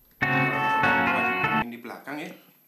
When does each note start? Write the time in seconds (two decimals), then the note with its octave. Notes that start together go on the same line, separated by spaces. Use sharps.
0.22 C#3 A3 C4 F#4
0.53 A4
0.83 F#3 A#3 C#4 F#4
1.07 F4
1.14 F#4
1.43 D#3 A3 A4